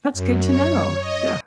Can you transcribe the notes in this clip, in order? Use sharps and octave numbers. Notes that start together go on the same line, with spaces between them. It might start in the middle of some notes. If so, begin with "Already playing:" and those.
F#2
C#5
D#5